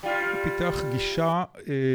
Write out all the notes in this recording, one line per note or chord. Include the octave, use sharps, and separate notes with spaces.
G3 F4